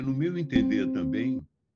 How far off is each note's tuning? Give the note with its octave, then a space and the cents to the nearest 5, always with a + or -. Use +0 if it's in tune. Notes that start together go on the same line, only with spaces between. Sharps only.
C4 +25
C4 +0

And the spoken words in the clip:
no meu entender também,